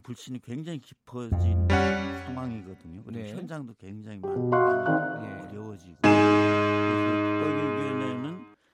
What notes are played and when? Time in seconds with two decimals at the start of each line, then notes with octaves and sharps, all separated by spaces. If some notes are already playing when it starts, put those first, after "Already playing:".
1.32 F2
1.70 G3 C#4 F#5
4.23 G4
4.36 B2
4.52 F#4 D#5 F5 C6 C#6 F#6
4.68 E5
4.86 D#3 C4 D5 F5 F#6
6.04 G#2 G#3 G#5 E7